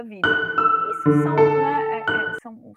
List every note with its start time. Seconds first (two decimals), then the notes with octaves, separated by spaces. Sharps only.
0.24 F#6
0.58 E6
1.06 D3
1.38 A4
2.08 F#6